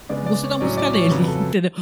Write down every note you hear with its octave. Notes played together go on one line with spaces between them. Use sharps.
C#3 G#3 B3 D5
D5
C#5
A2 F#3 C#4 D5
D5
C#5
F2 C#3 F#3 B4
B4
A4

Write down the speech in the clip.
Gostei da música dele, entendeu?